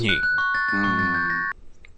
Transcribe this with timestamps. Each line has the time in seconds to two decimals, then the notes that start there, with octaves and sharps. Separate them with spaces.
0.09 F#6
0.23 F#6
0.38 C#6
0.54 A6
0.68 A6
0.84 C#6
0.99 A6
1.14 G6
1.30 A#6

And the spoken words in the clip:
に。うーん。